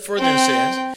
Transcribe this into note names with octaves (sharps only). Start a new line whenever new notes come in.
C4 G5